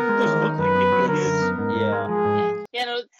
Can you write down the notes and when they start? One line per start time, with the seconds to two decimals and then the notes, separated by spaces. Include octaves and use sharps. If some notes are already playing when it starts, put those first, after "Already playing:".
Already playing: B3 A#4
0.09 G#3
0.26 D#3
0.42 D#4
0.58 F#2 B4
0.75 B3
0.92 F#3
1.08 D3 A#4
1.25 F#2
1.42 B3
1.58 G#2 A#4
1.75 G#2
1.92 G#3
2.09 F3 G#4
2.25 G#2